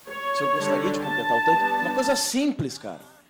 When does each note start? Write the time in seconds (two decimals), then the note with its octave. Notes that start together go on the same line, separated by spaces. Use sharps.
0.09 C#5
0.56 D3 G3 D4
1.04 A5
1.52 G3 B3 D4